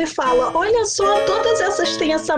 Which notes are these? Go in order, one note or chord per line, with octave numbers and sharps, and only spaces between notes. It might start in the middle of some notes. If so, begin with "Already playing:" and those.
E3 A#3
C#4 G#4 D#5
C#4 A4 A#4
A2 C#5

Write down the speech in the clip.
e fala: Olha só, todas essas têm essa